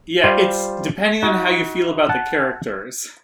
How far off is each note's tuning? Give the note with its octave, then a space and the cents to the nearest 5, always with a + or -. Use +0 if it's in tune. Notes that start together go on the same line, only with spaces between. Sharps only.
G3 +0 F4 +0 C5 +0
D#4 +40 F#4 +0
F#5 +0 A5 -15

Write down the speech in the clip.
Yeah, it's depending on how you feel about the characters.